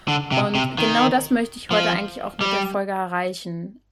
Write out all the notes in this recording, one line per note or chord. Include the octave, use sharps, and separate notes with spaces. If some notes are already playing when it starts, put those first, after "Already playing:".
D3
C3
C3
D#3
F3
G3